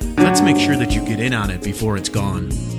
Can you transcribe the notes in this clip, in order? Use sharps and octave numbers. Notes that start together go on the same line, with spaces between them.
D3 F#3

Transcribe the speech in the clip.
Let's make sure that you get in on it before it's gone.